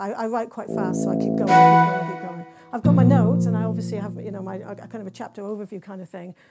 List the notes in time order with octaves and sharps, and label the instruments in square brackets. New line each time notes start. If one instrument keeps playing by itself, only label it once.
[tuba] A1
[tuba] E3 [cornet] B4 [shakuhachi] F#5
[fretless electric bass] A#2 F3